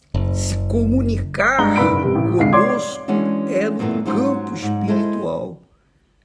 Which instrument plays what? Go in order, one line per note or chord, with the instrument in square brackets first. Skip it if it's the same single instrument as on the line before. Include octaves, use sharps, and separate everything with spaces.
[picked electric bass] F#1
[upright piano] G2 G#3 A#5 G7
F#1 G#2 B4 B5 E6 D7
C3 G3
A1
F1 G#3 F5 C7
C#5 D5 C6 D6 G#6
[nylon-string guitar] E3 G#3 C#4 D4 F#4
G2 A#2 E3 A3 B3
G#2 F#3 C#4 F4 C5
G#2
G#3 E4 A4 C5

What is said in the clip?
se comunicar conosco é no campo espiritual.